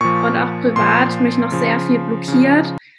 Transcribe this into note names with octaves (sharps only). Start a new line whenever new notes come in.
A#2 F3 C#6
A#2 F3 C6
C#3 F3
C#3 F3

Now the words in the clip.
und auch privat mich noch sehr viel blockiert,